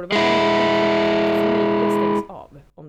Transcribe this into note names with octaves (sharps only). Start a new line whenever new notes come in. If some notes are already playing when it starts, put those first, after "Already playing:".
G#3 E4